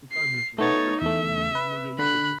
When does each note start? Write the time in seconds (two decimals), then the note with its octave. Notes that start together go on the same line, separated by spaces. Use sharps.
0.13 C7
0.58 A3 B3 D#4 C#5 A6
1.02 E2 A3 E5
1.55 B4
1.99 D3 B5 F#6